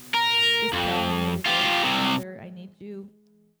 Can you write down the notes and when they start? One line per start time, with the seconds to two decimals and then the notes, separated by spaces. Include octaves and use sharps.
0.14 A#4
0.73 F2
1.46 F4 G4
1.83 C2 C3